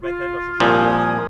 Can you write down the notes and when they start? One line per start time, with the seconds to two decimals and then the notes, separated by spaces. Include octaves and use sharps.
0.03 F4
0.60 C2 A#2 F3 A#4 G#5 D#6